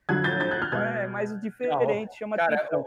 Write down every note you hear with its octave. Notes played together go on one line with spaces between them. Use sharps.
F2 D3 F#3 F#6 G#6
G6 A6
G6 A6
F#6 G#6
F6 G6
B2 G#3 F#6 G#6